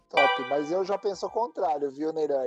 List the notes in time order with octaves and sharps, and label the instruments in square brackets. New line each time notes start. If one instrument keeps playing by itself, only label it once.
[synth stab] B4 G5 B5 D6